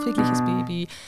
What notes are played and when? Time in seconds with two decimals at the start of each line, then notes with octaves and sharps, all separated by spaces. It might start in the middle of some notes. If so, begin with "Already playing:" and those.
Already playing: D4
0.18 B2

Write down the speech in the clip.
friedliches Baby?